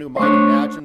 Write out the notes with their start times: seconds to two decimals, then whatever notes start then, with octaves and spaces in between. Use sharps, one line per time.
0.16 C5
0.19 A3
0.23 D4
0.26 C#5